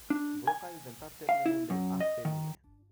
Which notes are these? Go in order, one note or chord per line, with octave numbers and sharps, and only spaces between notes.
D4
G#5
F5
E4
F#2
D#5
D#3